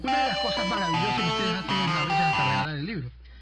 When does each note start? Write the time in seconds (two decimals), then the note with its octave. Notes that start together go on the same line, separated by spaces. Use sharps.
0.08 C4
0.26 D5
0.57 E4
0.77 B5
0.94 B2
1.18 A3
1.69 C#3
1.87 F3
2.10 G4
2.33 G2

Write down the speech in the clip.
Una de las cosas maravillosas que ustedes hacen es a veces hasta regalar el libro.